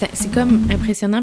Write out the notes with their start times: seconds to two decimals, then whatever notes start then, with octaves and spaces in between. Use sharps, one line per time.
0.20 G#3
0.32 E2 D#3
0.49 G#2 A3
0.63 E1
0.80 A3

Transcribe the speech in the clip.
C'est comme impressionnant.